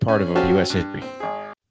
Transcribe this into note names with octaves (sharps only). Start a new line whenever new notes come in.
C#4
C4 C#4 F#4 G4 F5 A5
G2
C4
G#1 G#4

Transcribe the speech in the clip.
part of U.S. history.